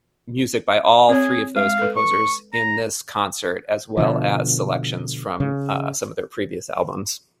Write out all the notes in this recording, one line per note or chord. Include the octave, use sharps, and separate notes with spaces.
C4 G#4 C#5
G#3 F5
A4 B4
C#6
A#5
B2 D3 F3
C#3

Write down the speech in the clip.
music by all three of those composers in this concert, as well as selections from uh, some of their previous albums.